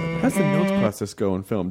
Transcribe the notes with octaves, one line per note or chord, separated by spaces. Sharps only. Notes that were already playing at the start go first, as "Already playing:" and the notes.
Already playing: E3
G3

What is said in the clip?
I think. How's the notes process go in film?